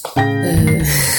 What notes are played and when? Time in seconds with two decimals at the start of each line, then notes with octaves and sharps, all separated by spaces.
0.16 A2 C#3 G5 A#6
0.54 F#2 A2
0.67 C7
0.80 C#2
0.99 F2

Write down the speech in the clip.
E,